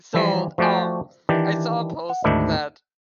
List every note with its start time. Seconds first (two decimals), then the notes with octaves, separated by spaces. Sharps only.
0.14 E3 F3 G3
0.58 F3 A3 F#4 D5 G5
1.29 D#3 E3 D4 G4 D5
2.09 F#5
2.24 D2 G#2 D#3 D4 E4 E5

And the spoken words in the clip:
So, um, I saw a post that